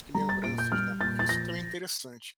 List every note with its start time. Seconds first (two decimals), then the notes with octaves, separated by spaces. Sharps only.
0.15 G3 A#5
0.29 A6
0.43 A#2 D7
0.58 G6
0.72 G3 F6
1.01 A#2 A6
1.19 A6
1.29 F3 A#6